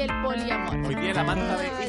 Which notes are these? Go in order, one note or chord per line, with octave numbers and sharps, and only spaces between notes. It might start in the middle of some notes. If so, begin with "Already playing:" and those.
Already playing: A3
D#4 A4 C5
A#3
D4 F#4 A4 C5
D3
A3 D4
D3
F#3 A#3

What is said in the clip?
el poliamor. Hoy día la manta de Ah, ya.